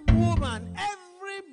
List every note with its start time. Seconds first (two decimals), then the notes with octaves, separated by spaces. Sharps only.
0.08 F#2 A2
0.36 F2